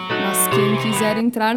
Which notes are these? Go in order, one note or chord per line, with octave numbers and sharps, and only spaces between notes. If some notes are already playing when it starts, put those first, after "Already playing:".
Already playing: F#3
A3 D#4 F#4
C3 E3
E3
D#3
E3 B3
D#3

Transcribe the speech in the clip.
mas quem quiser entrar